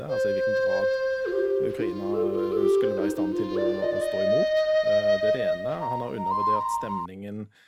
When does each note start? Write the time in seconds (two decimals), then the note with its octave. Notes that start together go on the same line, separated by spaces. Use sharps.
0.09 C5
1.26 F4
1.33 G4
1.78 D#4
1.82 F4
2.14 A4
2.24 G4
2.32 F4
2.52 A4
2.57 G4
2.82 C5
2.99 D#4
3.15 D#4
3.32 F4
3.57 D5
3.82 D#5
3.92 D5
4.01 D#5
5.81 A#5
6.25 A#5
6.31 C6
6.56 A#5
6.80 A#5